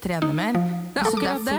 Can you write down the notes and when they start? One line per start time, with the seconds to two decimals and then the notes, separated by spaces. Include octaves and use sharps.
0.22 D#4
0.55 F3
1.05 A4
1.17 D6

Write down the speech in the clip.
trene mer. Det er akkurat det.